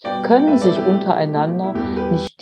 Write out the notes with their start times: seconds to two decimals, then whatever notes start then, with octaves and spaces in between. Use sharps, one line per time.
0.04 B2 G3 B3 D5 G5
0.39 G5
0.47 B2 G3 B3 B4 E5
0.62 A4 D5
0.71 E4
0.76 G4
0.90 B2 A3 G4
1.32 B2 A3
1.64 E4
1.75 E2 B2 G3 B3 G4
1.96 G4 B4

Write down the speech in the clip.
können sich untereinander nicht